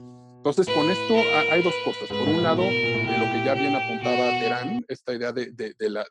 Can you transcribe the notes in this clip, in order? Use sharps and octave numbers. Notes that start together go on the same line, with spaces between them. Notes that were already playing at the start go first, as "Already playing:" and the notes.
Already playing: B2
A2 B4
A#4
B4
G#2 B4
A2
B2
B2 A#4
A#2
A2
A#2 G4
G4
B2 F#4